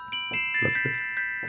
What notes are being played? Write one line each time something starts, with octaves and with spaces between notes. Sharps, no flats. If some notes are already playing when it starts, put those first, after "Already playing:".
Already playing: B5 E6 G6
D7 F#7
C7 E7
A6 C7
G6 B6
G6 B6